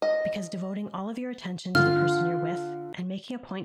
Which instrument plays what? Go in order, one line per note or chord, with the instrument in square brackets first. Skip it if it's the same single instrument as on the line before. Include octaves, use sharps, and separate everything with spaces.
[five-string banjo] D#5
[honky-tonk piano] D3 [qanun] F4 [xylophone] F6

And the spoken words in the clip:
because devoting all of your attention to the person you're with and making a point